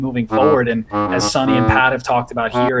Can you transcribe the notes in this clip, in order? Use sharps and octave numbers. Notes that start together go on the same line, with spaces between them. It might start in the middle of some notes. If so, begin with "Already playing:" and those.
A2
G#2
G#2
F#2
G#2
A2
B2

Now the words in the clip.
moving forward. And as Sonny and Pat have talked about here,